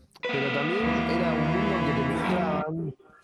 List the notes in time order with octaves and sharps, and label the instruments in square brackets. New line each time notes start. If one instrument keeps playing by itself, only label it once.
[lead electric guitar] A#3 B4
[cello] D#2 E3
[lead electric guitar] F#2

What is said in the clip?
pero también era un mundo que te mostraban